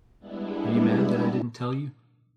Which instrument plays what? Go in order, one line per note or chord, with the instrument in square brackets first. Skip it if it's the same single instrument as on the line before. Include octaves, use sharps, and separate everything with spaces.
[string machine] G3 G#3 B3 D4 E4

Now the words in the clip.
Are you mad that I didn't tell you?